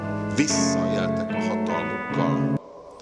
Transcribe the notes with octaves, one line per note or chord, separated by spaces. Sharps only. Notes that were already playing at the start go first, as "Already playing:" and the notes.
Already playing: G#2 E3 G#3 D4
F#2 C#3 G#3 A3
G#2 F#3 A3
B3
D2 C#3 E3